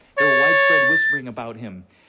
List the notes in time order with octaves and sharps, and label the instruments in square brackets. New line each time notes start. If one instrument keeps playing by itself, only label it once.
[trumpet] C#5 [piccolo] A6